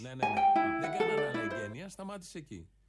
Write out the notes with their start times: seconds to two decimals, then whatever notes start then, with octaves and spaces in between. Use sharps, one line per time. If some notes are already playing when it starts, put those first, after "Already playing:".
0.23 G#5
0.37 G5
0.56 E4
0.84 F#5
1.00 A4
1.17 D5
1.34 E4
1.50 C5